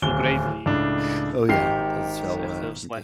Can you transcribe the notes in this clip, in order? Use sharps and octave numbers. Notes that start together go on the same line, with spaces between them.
D1 D#2 G7
C#2 A2 D4
G#1 D#3 G4 C7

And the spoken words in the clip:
voor Great League. Oh ja, dat is Dat wel... is eh, heel slecht